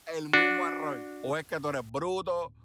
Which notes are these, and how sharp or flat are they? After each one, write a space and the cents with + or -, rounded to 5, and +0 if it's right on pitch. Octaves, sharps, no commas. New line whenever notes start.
D4 +0 F#4 -20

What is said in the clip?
el mismo error. O es que tú eres bruto,